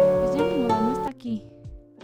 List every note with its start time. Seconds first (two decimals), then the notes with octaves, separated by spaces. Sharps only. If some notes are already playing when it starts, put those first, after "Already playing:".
Already playing: D2 D3 F#3 C#5
0.39 A#4
0.69 A4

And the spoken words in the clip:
pues ya ni modo, no está aquí.